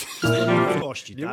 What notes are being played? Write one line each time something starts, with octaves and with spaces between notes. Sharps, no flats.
A#2 E4 F6
C3 F3 G3
F#2 D3